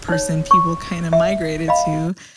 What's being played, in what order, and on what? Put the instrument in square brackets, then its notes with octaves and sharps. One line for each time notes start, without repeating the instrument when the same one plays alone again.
[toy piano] D#4 C#5
C#6
E5
D#5 F5 B5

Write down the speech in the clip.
person people kind of migrated to,